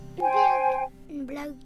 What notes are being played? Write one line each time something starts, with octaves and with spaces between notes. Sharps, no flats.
C5 G5 G#5